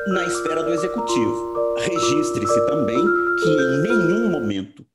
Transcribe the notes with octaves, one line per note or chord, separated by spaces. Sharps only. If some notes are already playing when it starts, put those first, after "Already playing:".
Already playing: A#4 D5 F6 G6
E6
F4 F6
D6
E6
A#4 D5
D6
A#5
F4 C6
A#4 D5 D6
E6
F4 D6
E6
A#4 D5 D6
F4 E6
F6
E6
F6
A4 C5
G6
F4 F6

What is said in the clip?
na esfera do executivo. Registre-se também que em nenhum momento,